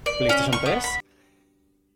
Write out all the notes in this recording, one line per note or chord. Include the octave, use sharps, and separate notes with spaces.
D5
C#4
C#6
B3
B5